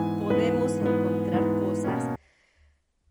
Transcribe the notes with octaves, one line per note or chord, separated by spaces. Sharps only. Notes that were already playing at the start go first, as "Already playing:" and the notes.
Already playing: G#2 E3 B3 G#5
G#2 E3 B3 B4
G#2 E3 B3
G#2 E3 B3
B2 A#3 C#4